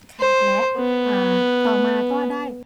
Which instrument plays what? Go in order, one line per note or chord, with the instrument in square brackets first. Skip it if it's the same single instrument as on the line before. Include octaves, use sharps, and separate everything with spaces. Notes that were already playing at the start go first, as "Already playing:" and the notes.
[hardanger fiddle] C5
B3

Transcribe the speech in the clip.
ค่ะและอ่าต่อมาก็ได้